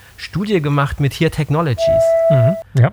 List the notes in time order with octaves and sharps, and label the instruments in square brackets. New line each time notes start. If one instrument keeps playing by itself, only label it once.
[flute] E5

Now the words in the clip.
Studie gemacht mit Here Technologies, mhm, ja.